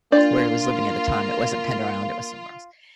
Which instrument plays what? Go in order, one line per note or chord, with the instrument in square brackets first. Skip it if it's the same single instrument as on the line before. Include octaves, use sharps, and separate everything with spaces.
[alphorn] A#3 [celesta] D4 [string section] F4 [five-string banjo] D5